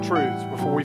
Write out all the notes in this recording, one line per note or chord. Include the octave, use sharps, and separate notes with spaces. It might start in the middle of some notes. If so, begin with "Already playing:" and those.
Already playing: A2 E3 G3 G5
F#5
C3 F#3 G5